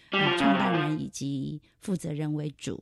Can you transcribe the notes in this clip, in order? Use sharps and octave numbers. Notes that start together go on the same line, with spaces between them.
G3
F3
C#3
C3
A#2
F3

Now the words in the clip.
呃创办人以及负责人为主。